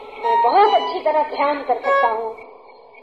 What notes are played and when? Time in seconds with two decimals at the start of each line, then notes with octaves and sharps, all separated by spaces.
0.24 A#5
0.64 B5
1.84 C#5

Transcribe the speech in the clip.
मैं बहुत अच्छी तरह ध्यान कर सकता हूँ।